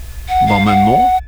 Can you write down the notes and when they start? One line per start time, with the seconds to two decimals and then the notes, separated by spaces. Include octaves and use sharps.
0.28 F#5
0.47 F5
0.66 F#5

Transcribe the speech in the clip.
Hva med nå?